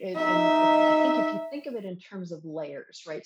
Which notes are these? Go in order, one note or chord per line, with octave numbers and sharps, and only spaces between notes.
D#4 E5